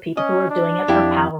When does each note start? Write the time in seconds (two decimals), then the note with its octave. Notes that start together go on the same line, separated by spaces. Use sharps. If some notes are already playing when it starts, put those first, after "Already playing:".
0.17 C#4 D#5
0.50 D4
0.88 F2 E4 G4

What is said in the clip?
people who are doing it for power